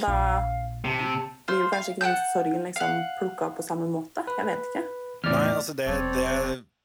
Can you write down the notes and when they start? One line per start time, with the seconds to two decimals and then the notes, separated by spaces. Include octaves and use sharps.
0.08 A#1 F5
0.85 C3 A5
1.48 F4 C5 C6
1.73 F5
2.01 F#5 G5 A5 G6
2.76 F5 F#5
4.27 B4
5.24 E2 A2 D5 F6
5.86 E1 F#3 C4 A4 C#5 D5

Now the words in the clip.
da blir jo kanskje ikke den sorgen liksom plukka på samme måte. Jeg vet ikke. Nei, altså det, det jeg